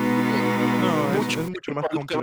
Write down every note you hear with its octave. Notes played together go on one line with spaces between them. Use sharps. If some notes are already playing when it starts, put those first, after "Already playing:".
Already playing: B2 G#3 B3 D#4